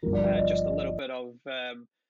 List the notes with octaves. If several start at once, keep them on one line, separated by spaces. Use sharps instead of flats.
G1 G2 D3 F3 A#4
D5
D5
D#5